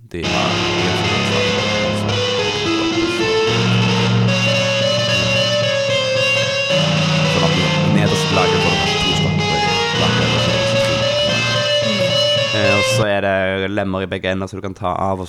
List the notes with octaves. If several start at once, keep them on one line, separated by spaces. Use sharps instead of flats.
G#2 F3 G#3 D#4
F4
F#4
G#4
B4
C5
A#4
B4
G#4
E4
F4
A4
A#2 F#3 A#4
A4
A#4
C#5
D5
C#5
D5
D5
C#5
D5
C#5
C5
C#5
C5
C#5
G2 D#3 F#3 D5
C#5
B4
C5
A#4
A4
G4
G#4
G#4
A#4
A#2 F3 G#3 B4
C5
D5
C#5
C#5
D5
C5
D5
C#5
C#5
D5
C#5
C5